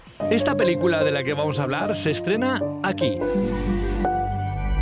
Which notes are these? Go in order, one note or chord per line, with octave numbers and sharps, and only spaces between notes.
G2 D#5
C#5
D3
C5
G2
C5
F3 C5
G2
D3
G2 D#5
F3
G2
D3 D5
G2
C5
F3
B4
A#2
F3
F3